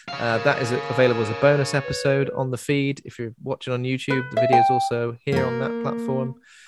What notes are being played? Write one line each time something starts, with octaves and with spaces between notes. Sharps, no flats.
C#5 F5
A#4
B4
B4
E5
G5
A#3 A#4